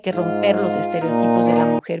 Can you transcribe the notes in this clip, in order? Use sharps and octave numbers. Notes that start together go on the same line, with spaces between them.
G#2 F4
F4
A#2 D#4
D#4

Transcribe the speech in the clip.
que romper los estereotipos de la mujer